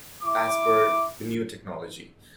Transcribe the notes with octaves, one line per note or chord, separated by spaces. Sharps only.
E4 D6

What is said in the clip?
as per the new technology.